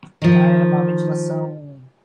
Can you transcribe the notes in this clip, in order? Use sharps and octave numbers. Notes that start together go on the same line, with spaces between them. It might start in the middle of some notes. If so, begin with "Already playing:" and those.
D#3 F3